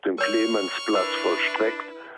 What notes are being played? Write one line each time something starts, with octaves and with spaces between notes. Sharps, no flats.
A#4 C#5 C#6 F6
D4 E4 A#4 B4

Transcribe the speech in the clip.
dem Clemensplatz vollstreckt.